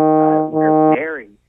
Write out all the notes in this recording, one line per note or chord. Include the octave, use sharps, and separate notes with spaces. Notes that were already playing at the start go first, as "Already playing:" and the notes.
Already playing: D#3
D#3